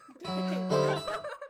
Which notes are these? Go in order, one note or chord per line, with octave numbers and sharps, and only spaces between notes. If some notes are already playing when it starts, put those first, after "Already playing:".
F#3 E4
D3 G3 D#4 E4 A4 C5
E5 B5